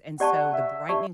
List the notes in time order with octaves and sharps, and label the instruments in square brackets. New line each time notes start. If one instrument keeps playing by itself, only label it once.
[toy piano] G4 D5 A5 C#6 [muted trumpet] F#5
[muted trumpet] E5
[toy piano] G4 D5 A5 C#6